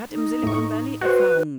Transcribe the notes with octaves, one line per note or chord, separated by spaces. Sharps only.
D#4
A2 C#6
F#4 B4 C5